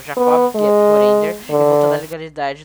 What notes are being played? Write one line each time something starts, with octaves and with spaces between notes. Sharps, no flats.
B3
G#3
D3